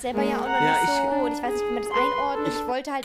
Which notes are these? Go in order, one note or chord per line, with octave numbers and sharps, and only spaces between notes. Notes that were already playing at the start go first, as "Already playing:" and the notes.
G#3 A#3
F#5 A#5
D4
G#4
B4 C6
D4 A4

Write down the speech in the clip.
selber ja auch noch Ja, nicht ich- so und ich weiß nicht, wie man das einordnet. Ich, wollte halt.